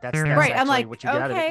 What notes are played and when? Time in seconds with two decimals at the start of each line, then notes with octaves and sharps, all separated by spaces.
0.13 D#3
0.25 D3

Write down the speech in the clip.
That's that's right. actually I'm like, what you get out of it.